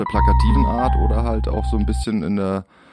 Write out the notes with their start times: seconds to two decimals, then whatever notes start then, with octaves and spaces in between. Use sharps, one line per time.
0.06 B5
0.14 B1 A#5
0.40 B5
0.49 G#3 A#5
0.78 G5
0.84 B1 G#5
1.20 B1
1.54 B1 G5